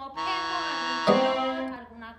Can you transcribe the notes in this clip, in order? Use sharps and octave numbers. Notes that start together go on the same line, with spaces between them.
E3 A#5 C#6
G3 G#3 B3 C4